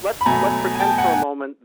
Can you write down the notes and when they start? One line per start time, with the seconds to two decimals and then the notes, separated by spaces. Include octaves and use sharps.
0.21 B5
0.26 B2 F#3 A3 G#5 A#5
0.75 G#5
0.80 G5 A5
0.98 F#5 G#5